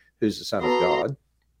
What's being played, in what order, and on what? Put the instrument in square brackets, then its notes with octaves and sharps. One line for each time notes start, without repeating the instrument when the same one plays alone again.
[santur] B3 F#4 A4 [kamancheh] A#5 C6